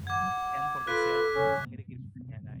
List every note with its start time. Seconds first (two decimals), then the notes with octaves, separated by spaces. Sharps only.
0.07 F#5 D6 G#6
0.87 F4 A4 B4 F#6 B6
1.35 C#4